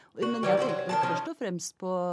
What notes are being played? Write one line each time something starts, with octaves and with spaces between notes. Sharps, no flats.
F#4
D#3 E3 G3
E4 F#4 G4 C5
F#3
D#3 E3 A5
D#3 F3 C#4 D#4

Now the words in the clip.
Men jeg tenker nok først og fremst på